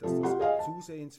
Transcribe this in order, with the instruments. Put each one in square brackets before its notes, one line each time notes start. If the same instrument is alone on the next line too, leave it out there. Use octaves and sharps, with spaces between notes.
[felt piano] C3 F3 A4
F4 G4 F#5 C6
G#4 D#5 F5 G#5
A5